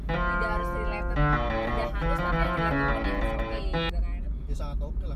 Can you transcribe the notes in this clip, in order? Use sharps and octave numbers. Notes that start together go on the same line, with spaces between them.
E3
F3
D3
A#2
A2
A#2
E3
F3
E3
F3
E3
C#3
A2
G2
A2
A2
E3